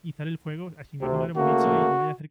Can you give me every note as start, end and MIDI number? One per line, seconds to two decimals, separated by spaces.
1.00 1.23 38
1.00 1.23 48
1.36 1.92 49
1.36 1.92 57
1.36 1.92 58
1.36 2.12 66